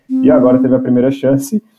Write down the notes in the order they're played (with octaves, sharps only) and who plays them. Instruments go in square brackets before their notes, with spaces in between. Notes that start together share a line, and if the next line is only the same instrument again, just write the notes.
[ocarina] C4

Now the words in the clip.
E agora teve a primeira chance